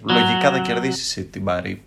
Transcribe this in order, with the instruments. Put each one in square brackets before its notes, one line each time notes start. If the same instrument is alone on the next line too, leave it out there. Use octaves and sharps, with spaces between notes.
[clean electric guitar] F#3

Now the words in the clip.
Λογικά θα κερδίσει την Παρή.